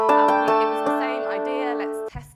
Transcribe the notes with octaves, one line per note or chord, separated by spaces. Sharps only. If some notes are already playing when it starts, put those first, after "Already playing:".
Already playing: A3 B5
D4 A5
G5
A3 A5
D4